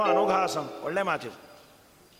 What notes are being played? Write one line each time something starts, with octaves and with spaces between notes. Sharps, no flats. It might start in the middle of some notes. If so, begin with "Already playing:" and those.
E4 G#4 C5 C#5 E5 G5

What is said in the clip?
ಅನುಘಾಸಂ. ಒಳ್ಳೆ ಮಾತಿದು.